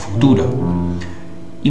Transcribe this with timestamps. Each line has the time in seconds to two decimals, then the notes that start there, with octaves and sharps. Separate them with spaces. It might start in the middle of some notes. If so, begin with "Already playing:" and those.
0.15 A#2
0.26 C3
0.37 B2
0.49 C#3
0.60 F2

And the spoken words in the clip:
futuro. Y